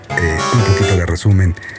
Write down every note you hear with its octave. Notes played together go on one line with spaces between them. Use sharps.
C#3 G#3 G#4
G3 G#3 C#5
F#3 G3 A3 B4
D4 E4 F5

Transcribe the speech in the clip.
eh, un poquito de resumen